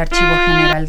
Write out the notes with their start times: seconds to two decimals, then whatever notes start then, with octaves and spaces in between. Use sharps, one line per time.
0.13 F4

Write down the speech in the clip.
Archivo General